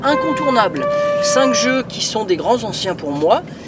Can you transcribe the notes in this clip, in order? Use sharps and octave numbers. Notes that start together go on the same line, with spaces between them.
C5
D5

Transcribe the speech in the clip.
incontournables. 5 jeux qui sont des grands anciens pour moi,